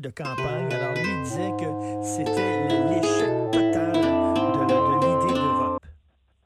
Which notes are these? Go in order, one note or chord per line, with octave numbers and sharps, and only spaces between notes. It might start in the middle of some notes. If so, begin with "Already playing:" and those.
C5
C3 B4
B2
C3
B2 B4
B4
F2 C5
A2
G#2
A4
B4
E4
G#2 G#4
A4
B2
A2
E4
G#2
E4
F2 D4
G#2 C4
G#2
C4
F2
G#2
F2 C4
C4
D4